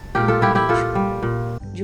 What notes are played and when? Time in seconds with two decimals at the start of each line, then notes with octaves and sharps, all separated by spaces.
0.15 A#2 G4 A#4
0.28 F4 A4
0.41 G3 E4 G4
0.55 E4 G4
0.69 A#2 F4 A4
0.95 G3
1.23 A#2